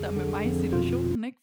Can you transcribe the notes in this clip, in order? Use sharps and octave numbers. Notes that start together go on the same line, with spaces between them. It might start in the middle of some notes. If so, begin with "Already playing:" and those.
Already playing: F2 D3 G#4
D3
F2
B2 F4